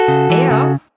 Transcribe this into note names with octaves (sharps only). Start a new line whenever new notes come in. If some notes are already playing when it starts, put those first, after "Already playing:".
Already playing: F#4 A4
C#3
E3
C#3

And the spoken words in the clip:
er